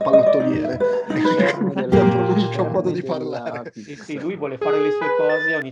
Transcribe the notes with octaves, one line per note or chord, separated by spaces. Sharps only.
D#5
D#5
D5
D#4
E5
B4
A#5
D#4
B4
F4
A#2 A#3 G4
G#4
B4
A6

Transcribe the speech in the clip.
pallottoliere. una pronuncia, un modo di parlare. Sì, sì, lui vuole fare le sue cose ogni